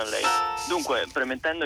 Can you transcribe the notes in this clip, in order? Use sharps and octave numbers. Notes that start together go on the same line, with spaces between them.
F3 A4 A#4 F#5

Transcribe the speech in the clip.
a lei. Dunque, premettendo